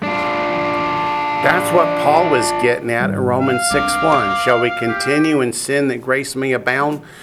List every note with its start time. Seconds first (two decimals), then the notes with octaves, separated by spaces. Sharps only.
0.03 D4 F4
3.00 G#2 D#3 G3
3.41 F5
3.71 C2 G#3 D4 D6
4.88 G4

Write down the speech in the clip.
That's what Paul was getting at in Romans 6 1. Shall we continue in sin that grace may abound,